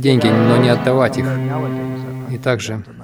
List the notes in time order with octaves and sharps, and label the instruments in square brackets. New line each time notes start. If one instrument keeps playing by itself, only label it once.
[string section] C#3 E3 G#3 B3
C3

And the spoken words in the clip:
деньги, но не отдавать их. И также,